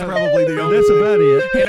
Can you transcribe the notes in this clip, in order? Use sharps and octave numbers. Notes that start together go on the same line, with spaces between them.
D#5
D5
C5
B4
G#4
C5